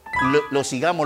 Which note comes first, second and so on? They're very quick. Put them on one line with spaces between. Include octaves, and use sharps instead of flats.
B6 B5 G#6 D#6 D6